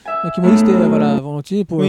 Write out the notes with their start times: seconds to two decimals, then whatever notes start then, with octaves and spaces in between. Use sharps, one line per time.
0.05 E5 G#5
0.44 A2 A3 B3 D4 D#4 G#4
0.74 F#2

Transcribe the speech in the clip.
Donc ils m'ont dit que c'était euh, voilà volontiers, pour, Oui.